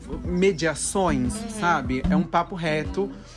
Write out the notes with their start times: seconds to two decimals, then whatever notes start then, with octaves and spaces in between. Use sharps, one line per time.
0.12 B3
1.08 G#3
2.04 F#3